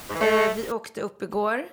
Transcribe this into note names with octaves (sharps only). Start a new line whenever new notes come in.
G#2
E3
A3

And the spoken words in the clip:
Eh, vi åkte upp igår.